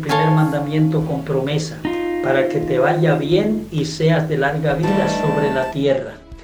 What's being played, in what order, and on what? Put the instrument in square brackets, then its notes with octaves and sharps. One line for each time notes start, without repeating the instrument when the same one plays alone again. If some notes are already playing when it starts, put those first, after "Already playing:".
[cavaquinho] A4 C#5 F5 G#5
[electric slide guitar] D#4 F4
[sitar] G2 D#3 D#4 [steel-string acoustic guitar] E3 G3 [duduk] A3 [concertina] A5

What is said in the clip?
primer mandamiento con promesa para que te vaya bien y seas de larga vida sobre la tierra.